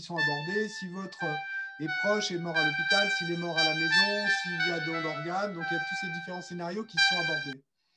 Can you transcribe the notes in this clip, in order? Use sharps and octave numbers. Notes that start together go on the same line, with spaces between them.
A5
G5
F#5
G5
G5
G5
A5
G5
F#5
E5
G5
G5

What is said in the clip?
sont abordés. Si votre est proche est mort à l'hôpital, s'il est mort à la maison, s'il y a don d'organes, donc il y a tous ces différents scénarios qui sont abordés.